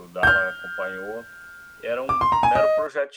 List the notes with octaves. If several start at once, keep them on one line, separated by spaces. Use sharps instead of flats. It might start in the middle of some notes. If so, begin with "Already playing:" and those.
G6
F6
D6
C6
A#5
G#5
D#5